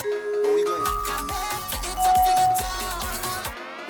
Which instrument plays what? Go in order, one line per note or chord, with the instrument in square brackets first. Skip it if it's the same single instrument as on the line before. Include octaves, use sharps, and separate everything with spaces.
[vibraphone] G#4
D#6
D6
F#5